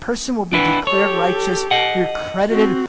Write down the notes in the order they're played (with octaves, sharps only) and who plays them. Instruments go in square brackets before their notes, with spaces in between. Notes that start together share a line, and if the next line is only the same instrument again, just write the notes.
[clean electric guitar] D4 E4 B4 [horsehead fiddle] F#5
[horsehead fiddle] G4 A4 [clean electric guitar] C#5
[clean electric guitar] D#5 F#5
[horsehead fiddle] C4 F#4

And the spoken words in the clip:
person will be declared righteous. You're credited